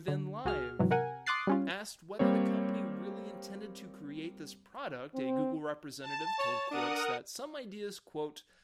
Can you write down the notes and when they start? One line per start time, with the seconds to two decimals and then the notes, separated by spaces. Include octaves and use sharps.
0.08 D3
0.45 C#2 F#4 G#4 F6
0.79 G#2 C3 E3 F#3
0.91 C3 A#4 F#5 G#5
1.26 C6 D6 D#6 F#6 A6 C7
1.47 G3 C#4 F4
2.19 G3 A#3 C4 C#5
5.15 C4
6.01 A5
6.39 C#5
6.71 D4 A#4 F#5 D#6